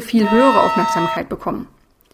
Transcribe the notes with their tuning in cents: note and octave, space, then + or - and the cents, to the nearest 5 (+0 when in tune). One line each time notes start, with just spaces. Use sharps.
E5 -20 A#5 -30